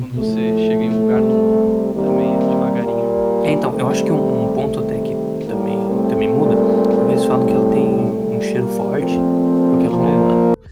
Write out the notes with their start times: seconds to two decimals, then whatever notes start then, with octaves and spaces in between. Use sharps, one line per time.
0.18 A2 F3 A3
1.05 C3 G3
1.94 C3 D#3 G3 A#3
2.82 A#2 G3
3.70 C3 D#3 G3 A3
4.58 C3 D#3 G3
5.46 A2 G3 A#3
5.90 A3 C4
6.35 A#2 G3
7.23 A2 G3
8.11 A#2 G3 A3
8.55 A#3
8.99 A#2 F3 A3 C4
9.87 A#2 F3 A#3